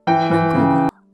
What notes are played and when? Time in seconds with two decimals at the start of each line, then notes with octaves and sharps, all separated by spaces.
0.07 E3 G5
0.31 E3
0.55 C#3